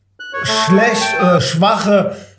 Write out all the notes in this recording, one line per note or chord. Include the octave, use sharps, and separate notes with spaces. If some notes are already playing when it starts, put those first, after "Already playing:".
F#6
C#5
A3
C#5
A5
G5
D#6